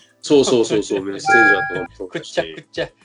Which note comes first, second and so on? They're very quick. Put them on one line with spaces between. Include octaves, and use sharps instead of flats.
G5 F6 G#6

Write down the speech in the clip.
そうそうそうそう、 メッセンジャーとくっちゃくっちゃ、